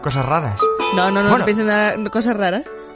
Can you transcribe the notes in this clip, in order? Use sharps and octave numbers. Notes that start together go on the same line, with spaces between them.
A3
A4 D#6
F4 A4 B4 G#5 D#6